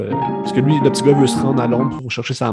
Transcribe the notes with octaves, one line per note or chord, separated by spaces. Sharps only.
C#3 A#5
G#5
G3
G3 G#5
C#3
A#5
G3
A#5
G3
G5
A#3 G#5
D#3
A#3
D#3
C6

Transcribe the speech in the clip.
euh, parce que lui, le petit gars veut se rendre à Londres pour chercher sa